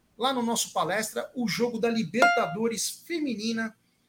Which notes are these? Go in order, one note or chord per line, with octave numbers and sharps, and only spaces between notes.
F5